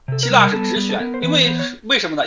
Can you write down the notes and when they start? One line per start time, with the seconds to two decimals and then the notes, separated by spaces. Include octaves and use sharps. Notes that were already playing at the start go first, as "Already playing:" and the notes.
0.08 C3 A4
0.23 A#4
0.30 G3
0.53 B3 A4
0.76 G3 G#4
0.89 A4
1.00 B3 A#4
1.14 C5
1.22 E3 B4
1.45 B3 C5
1.59 C#5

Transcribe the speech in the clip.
希腊是直选，因为为什么呢？